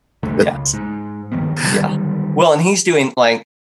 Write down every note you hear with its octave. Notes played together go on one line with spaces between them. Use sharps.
B1 F2 D3 A3
C#2
G#2
G2 D#3 F3 B3
D3 D#3 F#3 G3